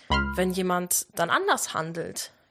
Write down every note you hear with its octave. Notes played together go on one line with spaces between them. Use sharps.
C#2 B5 C6 F6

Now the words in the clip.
wenn jemand dann anders handelt,